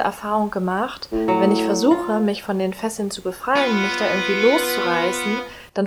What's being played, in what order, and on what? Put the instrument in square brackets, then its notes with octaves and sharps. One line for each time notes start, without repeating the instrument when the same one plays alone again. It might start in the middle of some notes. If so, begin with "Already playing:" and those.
[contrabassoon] A2
[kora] F#3
F4
[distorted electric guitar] B3 [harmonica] F4 B4